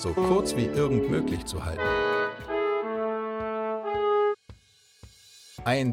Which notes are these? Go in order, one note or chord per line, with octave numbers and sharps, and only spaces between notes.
F#3
D2
C#3
D1
A#3 D#4 G#4 B4 C#5 D#5
E4 G#4 A4
A3
G#4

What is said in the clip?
so kurz wie irgend möglich zu halten. Ein